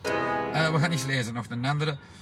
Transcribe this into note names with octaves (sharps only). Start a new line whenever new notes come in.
F2 C3 E3 G#3 B3